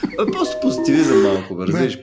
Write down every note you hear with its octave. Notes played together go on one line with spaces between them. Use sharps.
B4
F#4
D#5
F#4
E4
C#4
G4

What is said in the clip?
А, просто позитивизъм малко, разбираш?